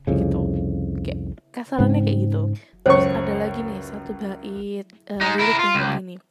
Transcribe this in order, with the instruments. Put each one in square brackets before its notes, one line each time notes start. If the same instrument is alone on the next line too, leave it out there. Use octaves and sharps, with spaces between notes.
[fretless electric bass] C2 F2 C#3
G#2 C#3 C4
[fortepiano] C#2 F#2 C#6 [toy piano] C5 C#5
[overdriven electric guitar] G#3 D#4
E4 A#4
F4
C#2